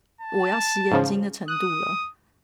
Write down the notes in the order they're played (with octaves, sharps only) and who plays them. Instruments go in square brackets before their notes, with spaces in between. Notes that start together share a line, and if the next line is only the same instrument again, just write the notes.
[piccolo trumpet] A5
[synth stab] G#2 C#3 F3
[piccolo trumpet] D#6 [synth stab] F#6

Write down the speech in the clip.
我要洗眼睛的程度了。